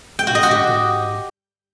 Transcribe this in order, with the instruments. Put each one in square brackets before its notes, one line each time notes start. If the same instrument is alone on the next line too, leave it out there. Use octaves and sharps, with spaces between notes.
[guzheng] G5
F#4
D#5
F#4
G4